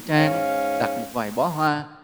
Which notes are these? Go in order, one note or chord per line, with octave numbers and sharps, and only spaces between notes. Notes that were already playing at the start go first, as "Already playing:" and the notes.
G#2 C#4 F5